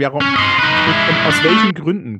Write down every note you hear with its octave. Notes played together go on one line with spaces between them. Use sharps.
C#4
C5 D#5
D#4 B4
G#3 E4
D4
A3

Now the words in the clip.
Ja, und, und aus welchen Gründen?